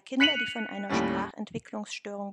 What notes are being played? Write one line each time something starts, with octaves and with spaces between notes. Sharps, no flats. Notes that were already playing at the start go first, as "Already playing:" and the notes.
F#6 B6 C#7 D#7 F7 F#7
D#2 A2 G3 C#4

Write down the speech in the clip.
Kinder, die von einer Sprachentwicklungsstörung